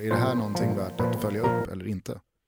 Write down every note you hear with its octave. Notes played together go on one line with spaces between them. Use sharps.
A#2 F3 C5
A#2 F3
A#2 F3 B4
A#2 F3 A#4